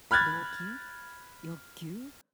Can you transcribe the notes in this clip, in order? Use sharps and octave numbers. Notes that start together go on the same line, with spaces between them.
B5 F6 F#6 G#6 A6